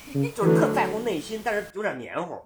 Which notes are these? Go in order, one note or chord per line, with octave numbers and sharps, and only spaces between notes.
C#3
D3 E3 F#3 A3